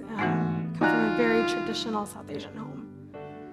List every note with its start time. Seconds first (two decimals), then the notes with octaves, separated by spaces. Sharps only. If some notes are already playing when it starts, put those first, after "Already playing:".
0.19 G#2 E3 A3 B3 F#4
0.81 D#4 F4 F#4 D5 G#5 A#5 F#6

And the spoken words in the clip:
Um, come from a very traditional South Asian home.